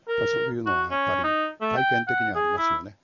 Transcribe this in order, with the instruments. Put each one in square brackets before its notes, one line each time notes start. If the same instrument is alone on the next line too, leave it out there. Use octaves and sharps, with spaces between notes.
[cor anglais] A#4
F#4
C#4
D#4
A3
G5
F#5
G#4
E4